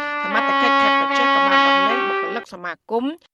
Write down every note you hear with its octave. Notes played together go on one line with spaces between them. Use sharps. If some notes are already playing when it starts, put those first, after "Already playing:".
Already playing: D4
C#4
C#4
C#4
G4